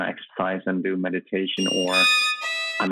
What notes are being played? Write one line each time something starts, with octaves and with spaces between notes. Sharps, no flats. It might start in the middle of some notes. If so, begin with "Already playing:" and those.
F7
D#6 A6
E5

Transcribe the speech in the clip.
I exercise and do meditation or I'm